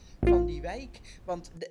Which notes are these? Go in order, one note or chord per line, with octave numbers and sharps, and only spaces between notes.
A1 F4